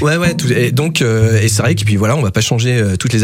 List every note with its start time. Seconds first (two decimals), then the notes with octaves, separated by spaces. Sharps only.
0.25 D#3 F3 F#3 A#3
1.22 G#2